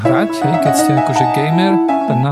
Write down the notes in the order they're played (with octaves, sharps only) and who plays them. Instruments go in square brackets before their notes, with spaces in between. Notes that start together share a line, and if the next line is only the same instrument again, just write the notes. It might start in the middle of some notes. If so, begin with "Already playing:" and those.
[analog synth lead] E4 [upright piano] C#5 E5
[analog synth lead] E4
[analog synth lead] D#4 [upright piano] F#5
[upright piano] E5
[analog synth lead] C#4
[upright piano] D#5 F#5
[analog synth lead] C#4
[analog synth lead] D#4 [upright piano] D#5 F#5
[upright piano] E5 G#5
F#5 A5
[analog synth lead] E4
E4
[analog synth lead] C#4 [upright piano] E5 G#5
[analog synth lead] C#4
A3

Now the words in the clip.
hrať, hej, keď ste akože gamer, tak na